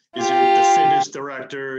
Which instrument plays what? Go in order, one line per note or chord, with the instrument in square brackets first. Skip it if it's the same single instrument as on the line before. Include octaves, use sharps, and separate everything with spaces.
[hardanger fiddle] F4 G4